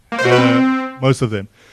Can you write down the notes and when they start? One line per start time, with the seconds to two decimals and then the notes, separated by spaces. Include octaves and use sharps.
0.12 A#3
0.18 C5
0.25 F#4
0.32 B4
0.38 C4